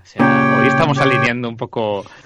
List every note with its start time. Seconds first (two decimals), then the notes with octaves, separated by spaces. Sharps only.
0.19 A#2 C#3 G4 C#5 G5
0.96 G4 C#5 G5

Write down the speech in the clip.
O sea, hoy estamos alineando un poco